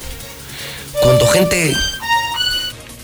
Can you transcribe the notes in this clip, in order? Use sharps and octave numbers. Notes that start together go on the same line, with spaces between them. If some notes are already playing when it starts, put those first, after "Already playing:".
D5
G6
A#5
F#6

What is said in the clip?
Cuando gente.